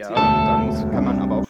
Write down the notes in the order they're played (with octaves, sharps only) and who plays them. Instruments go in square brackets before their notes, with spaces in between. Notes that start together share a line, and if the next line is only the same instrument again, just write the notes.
[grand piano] E1 D2 D3 A3 E4 [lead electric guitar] A4
[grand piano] C2 C3 G3 D4